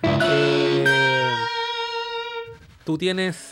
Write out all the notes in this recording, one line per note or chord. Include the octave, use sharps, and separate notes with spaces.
C#2 G2 E4
F4 C#5 E5 F#6
A#4 G6